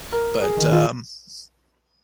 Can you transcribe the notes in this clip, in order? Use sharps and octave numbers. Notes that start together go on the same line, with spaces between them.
A#4
G#4
D#3
F4